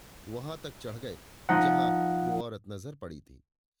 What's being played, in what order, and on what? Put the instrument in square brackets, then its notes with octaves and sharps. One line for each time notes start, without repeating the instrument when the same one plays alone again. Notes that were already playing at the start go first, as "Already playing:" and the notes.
[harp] F3 D#4 [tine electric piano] F#5